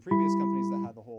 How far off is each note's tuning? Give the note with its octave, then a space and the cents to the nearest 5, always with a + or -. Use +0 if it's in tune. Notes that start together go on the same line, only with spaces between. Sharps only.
G3 +0 E4 +25 B5 +0